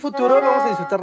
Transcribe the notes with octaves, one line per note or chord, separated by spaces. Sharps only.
C#4
F#4
C4
G#4
C#4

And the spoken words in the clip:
futuro, vamos a disfrutar